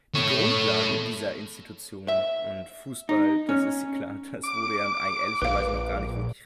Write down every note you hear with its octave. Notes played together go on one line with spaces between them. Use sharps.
A3 C#5
E5
D#4
C#4
D6
A#1 B4 F5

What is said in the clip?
die Grundlage dieser Institution und Fußball, das ist klar, das wurde ja ehrlicherweise noch gar nicht wirklich